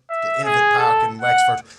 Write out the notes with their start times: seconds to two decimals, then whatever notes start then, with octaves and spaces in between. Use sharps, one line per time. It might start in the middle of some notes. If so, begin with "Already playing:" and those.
0.10 E5
0.45 G#4
0.79 A4
1.22 F#5